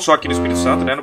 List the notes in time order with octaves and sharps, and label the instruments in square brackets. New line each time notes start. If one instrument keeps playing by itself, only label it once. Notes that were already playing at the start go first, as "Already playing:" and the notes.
[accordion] F2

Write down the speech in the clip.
só aqui no Espírito Santo, né, no